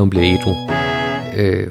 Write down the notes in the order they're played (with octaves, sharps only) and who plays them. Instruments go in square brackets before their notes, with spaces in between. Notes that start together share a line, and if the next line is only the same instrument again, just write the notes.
[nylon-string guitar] B2 D5 [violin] G#5 G#6
[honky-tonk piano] E2 C#3 C#4 [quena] G#4 [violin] E5